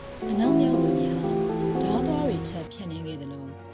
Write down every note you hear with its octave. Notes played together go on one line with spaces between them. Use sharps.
A3 F#4
G4
E3 E4 F#4
C4 F4 G4
E3
A3 F4 G4
E3 G4 A4
G4
C4 F#4 G#4
E3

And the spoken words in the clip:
အနောက်မြောက်လူမျိုးဟာဓားသွားတွေထက်ဖြတ်နေခဲ့တယ်လို့